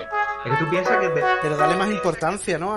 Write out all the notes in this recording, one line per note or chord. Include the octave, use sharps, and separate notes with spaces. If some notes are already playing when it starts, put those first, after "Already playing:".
Already playing: C#5 E5
G#4
A4
C#5
F#4 B4 D#5
F#4
F#4 D#5 F#5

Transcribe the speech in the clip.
Es que tú piensas que... Pero dale más importancia, ¿no?